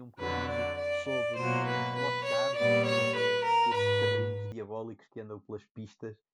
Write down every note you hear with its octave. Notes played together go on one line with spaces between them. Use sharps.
F2 D3 F#3 B4
D5
D5
D5
B2 F#3 A#3 C5
B4
B4
C#5
A#2 G3 B3 D5
C#5
B4
A#4
G#2 B4